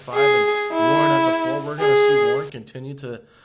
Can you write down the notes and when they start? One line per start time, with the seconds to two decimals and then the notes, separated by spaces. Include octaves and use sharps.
0.14 G#4
0.72 E4
1.80 G#4